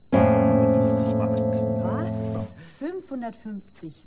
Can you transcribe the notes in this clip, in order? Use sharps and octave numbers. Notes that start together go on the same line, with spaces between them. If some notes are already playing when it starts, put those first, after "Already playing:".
F2 A2 A#3 C#4 C5